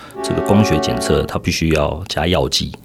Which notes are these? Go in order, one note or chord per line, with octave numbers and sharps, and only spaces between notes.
A3 C#4 F#4 G4